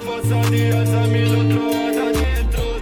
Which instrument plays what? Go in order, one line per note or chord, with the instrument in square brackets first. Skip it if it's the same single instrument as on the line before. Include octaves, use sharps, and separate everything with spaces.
[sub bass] A2 [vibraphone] D4
[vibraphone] D4
E5
A4
D4
D4
E5
A4